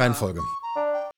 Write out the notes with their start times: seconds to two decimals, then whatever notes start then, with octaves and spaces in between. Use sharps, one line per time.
0.38 C#6
0.63 A#5
0.76 D4
0.94 G5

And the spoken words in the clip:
Reihenfolge.